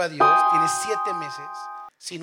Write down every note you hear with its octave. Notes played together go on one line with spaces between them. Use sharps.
G5 G#5 C6 D#6